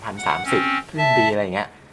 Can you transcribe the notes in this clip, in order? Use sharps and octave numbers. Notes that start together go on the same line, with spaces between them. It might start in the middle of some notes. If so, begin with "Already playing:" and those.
F#5
C4 C#4
E5 A5